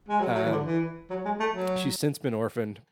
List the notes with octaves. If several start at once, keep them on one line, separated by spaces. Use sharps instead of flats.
G#3
F#3
F#3
E3
D3
E3
F#3
G#3
A3
F#3